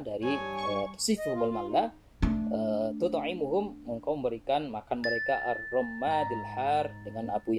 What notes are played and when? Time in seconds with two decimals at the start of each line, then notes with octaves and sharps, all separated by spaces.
0.23 G2 C#5 G#5
0.54 C#6
1.18 D#5
1.33 F4
1.49 F4
1.68 D#4
2.22 A3 D4
5.04 A6
6.06 G#2 A#5